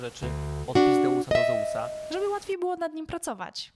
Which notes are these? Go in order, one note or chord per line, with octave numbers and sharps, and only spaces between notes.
D2
D4 F#4
D#5 E5